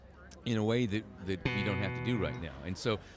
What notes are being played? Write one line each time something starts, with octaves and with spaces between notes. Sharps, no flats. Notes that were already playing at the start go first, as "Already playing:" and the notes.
B2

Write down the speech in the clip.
in a way that, that we don't have to do right now. And so,